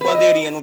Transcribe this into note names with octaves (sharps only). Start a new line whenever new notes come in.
B4
E5
D#5